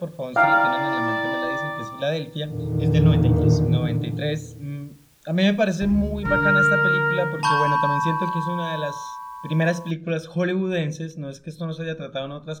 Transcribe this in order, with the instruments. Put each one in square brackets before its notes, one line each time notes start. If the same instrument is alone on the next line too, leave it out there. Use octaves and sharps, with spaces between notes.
[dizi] E4 [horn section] D5 [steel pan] F5 [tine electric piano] G5 A#5
[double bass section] E2 A#2 D3 D#3
[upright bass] D2
[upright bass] D3 [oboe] A#4
[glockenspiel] A5 B5 C#6 G6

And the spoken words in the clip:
por favor, si la tienen en la mente me la dicen, que es Filadelfia. Es del 93. 93. Mm, a mí me parece muy bacana esta película porque, bueno, también siento que es una de las primeras películas hollywoodenses, no es que esto no se haya tratado en otras